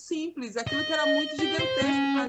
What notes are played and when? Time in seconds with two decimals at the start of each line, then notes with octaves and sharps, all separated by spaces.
0.67 D#5
1.39 G4
1.59 C5
1.82 C#4